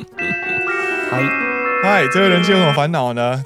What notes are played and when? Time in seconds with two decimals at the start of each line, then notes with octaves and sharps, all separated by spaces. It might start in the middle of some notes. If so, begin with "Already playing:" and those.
0.17 F4 G6 B6 E7
0.31 F4
0.42 F#4
0.67 G4 D6 F6 A#6 C#7
0.79 F#4
0.91 E4
1.03 D#4
1.15 C#4 C#6 E6 G6 C7 D#7
1.40 B3
1.64 C#6 E6 A6
2.14 A#3 A6 D7 G7
2.30 G#3
2.47 A3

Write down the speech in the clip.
嗨嗨，这位人气有什么烦恼呢？